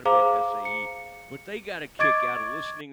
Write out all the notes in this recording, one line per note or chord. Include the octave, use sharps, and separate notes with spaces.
G#4 C5 F5 A#5 D6
C#7
D#5 C#6 D6 G#6 A6 D7